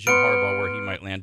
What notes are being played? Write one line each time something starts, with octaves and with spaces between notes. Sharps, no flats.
B3 C6 F6 C#7 D7